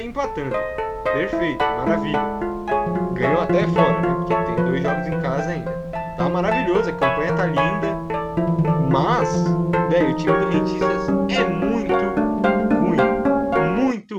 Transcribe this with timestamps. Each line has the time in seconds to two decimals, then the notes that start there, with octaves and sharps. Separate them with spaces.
0.24 A4
0.51 C5 D#5
0.78 A4
1.06 C5 D#5
1.33 E4
1.60 A4 D5 F#5 B5
1.87 G#3 E4
2.14 A4 D5 F#5 B5
2.41 F4
2.68 G#4 C#5 E5 G#5
2.86 F3
2.95 F#3 F4
3.23 G#4 C#5 E5 G#5
3.49 F3 F4
3.62 E3
3.74 F3 A4 C#5 E5
4.03 F4
4.31 A4 C#5 E5
4.58 F3 B4
4.85 E5 G5
5.12 E3 B4
5.39 E5 G5
5.67 C5
5.93 E5 A5
6.20 F3 C5
6.48 E5 A5
6.75 A#4
7.02 C#5 E5 G#5 B5
7.29 E3 A#4
7.57 C#5 E5 G#5 B5
7.83 E4
8.10 A4 D5
8.37 F3 E4
8.47 E3
8.59 D#3
8.65 E3 A4 D5
8.91 F4
9.18 A4 C5
9.34 F3
9.46 E3 F4
9.73 A4 C5
10.00 D#4
10.27 G4 A#4 C#5
10.54 F#3 D#4
10.81 G4 A#4 C#5
11.08 G3 C#4
11.36 F#4 A#4 C#5 F5
11.62 C#4
11.89 F#4 A#4 C#5 F5
12.17 A3 D4
12.38 G3
12.44 G#3 G4 C5 F5
12.60 A3
12.71 A#3 D4
12.98 G4 C5 F5
13.25 C#4
13.52 F#4 A#4 C#5 F5